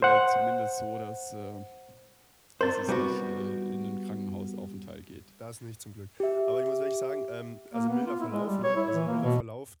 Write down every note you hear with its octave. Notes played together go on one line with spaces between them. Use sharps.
C5 F#5
C4 A#4 C5
G3 B3 F#4
G4 E5
A#3
B3
F4
E4
G#3
G3
C#5
E4
E3
A#3
B2